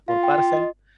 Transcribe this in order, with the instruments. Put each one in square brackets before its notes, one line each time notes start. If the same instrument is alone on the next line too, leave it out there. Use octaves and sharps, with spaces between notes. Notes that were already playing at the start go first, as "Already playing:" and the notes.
[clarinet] F4 [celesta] F5
[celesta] G5
G5
D#5